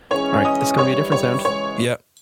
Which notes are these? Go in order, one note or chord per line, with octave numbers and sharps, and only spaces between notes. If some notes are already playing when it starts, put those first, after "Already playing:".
E3 G#3 C#4 G#4 C#5 C#6
D#5 D#6
G2 E3 G3 C#5 C#6
C#5 C#6
C#3 E3 G#3 C#5 C#6